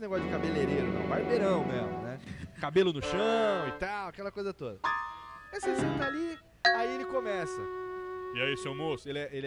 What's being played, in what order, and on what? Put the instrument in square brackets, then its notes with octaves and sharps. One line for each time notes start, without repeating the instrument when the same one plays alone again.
[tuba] G1 [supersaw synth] E2 E3 F#4 [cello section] F#3 G3 A#3
[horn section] D3 C5
[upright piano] A#5 C6 D6 D#6 G#6 A6
C4 F#4 G4
C#2 G2 E3
E6 G#6 A#6
[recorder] F#4 [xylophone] F5 G#6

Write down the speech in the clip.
negócio de cabeleireiro, não. Barbeirão mesmo, né? Cabelo no chão e tal, aquela coisa toda. Aí você senta ali, aí ele começa. E aí, seu moço? Ele é, ele